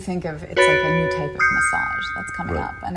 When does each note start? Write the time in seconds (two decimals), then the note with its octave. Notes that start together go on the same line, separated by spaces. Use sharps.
0.56 F#4 B4 C#5 B5 A6 D7
1.39 D#6 F6 G6 C7 C#7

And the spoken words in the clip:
think of it's like a new type of massage that's coming Right. up, and